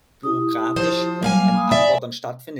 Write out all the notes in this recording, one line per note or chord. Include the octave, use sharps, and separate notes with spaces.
E4 G4 D#6
F3 C5
F#3 G3 A#3 F5 G#5
B5 D#6
D5 E5 G#5